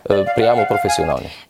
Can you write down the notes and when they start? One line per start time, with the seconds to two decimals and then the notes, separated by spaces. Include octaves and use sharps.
0.10 D5
0.26 F5
0.41 F#5
0.57 F5
0.73 F5
0.88 G#5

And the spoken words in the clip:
priamo profesionálne.